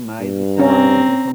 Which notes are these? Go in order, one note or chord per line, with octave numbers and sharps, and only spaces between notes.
G2
C4 C#4 A#5